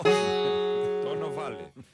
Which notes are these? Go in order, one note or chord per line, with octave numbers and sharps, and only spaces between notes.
F#3 G#4